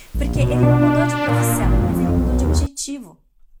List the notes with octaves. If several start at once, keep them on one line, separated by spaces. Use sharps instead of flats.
A#1
B2
D4
A#2
G#1
F2
B1
D#2